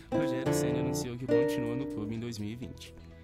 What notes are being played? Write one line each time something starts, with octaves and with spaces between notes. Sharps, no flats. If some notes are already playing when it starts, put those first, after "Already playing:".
C4 E4
F2 D3 D4 E4 A4
D4 A#4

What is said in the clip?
Rogério Senna anunciou que continua no clube em 2020.